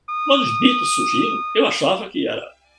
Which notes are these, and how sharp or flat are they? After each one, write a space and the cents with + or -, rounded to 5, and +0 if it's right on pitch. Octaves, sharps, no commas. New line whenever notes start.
D#6 -20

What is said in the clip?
Quando os Beatles surgiram, eu achava que era,